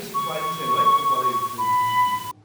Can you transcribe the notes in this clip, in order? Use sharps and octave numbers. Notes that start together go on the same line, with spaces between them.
C#6
B5